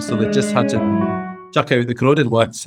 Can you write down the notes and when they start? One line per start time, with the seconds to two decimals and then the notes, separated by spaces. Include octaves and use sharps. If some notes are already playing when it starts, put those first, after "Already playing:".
Already playing: D4
0.09 G#3
0.25 G#3
0.42 G#3
0.59 C#4
0.75 G#2 E4
0.92 F#3
1.01 F#4